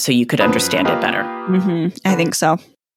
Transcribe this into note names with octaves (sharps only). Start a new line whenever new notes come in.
F#2 F3 B4 D#6
A#3 F4 G4 B4 D#5
D3 B4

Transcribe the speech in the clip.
so you could understand it better. Mm-hmm. I think so.